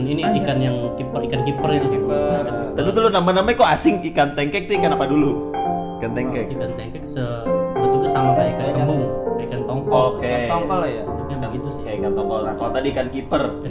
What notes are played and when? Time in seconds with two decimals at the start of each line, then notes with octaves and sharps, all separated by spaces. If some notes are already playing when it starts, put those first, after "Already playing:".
Already playing: D2 D3
0.22 D2 F4 F5
0.53 D4 D5
0.68 D3
0.83 C4 C5
1.13 D2 A#3 A#4
1.36 G#4 G#5
1.58 D3 G4 G5
1.81 G4 G5
2.04 D2
2.48 D3
2.94 F2
3.39 D3
3.84 F2 F4 F5
4.29 D3
4.74 F2 G4 G5
5.20 D3
5.54 G5
5.65 F2 F4 F5
6.10 D3
6.55 F2 C4 C5
7.00 D3
7.46 F2 C4 C5
7.76 G4 G5
7.91 D3
8.06 F5
8.15 G5
8.24 F4 F5
8.36 F2 D#4 D#5
8.66 D4 D5
8.81 D3
8.89 D5
8.96 C4 C5
9.26 F2 A#3 A#4
9.56 G#3 G#4
9.72 D3
9.87 G#3 G#4
10.17 D#2
10.62 D3
11.07 D#2
11.52 D3
11.97 D#2 G3 G4
12.20 F4
12.43 D3 D#4
12.60 D#4
12.65 F4
12.87 D#2
13.33 D3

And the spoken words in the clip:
ini Ada. ikan yang kiper ikan kiper Ikan itu kiper. Tuh lu nama-namanya kok asing ikan tengkek tuh ikan apa dulu? Ikan tengkek. ikan tengkek se bentuknya sama kayak ikan Kayak ikan- kembung kayak ikan tongkol Oke. ikan tongkol lah ya bentuknya begitu sih Kayak ikan tongkol. Nah, kalau tadi ikan kiper Ikan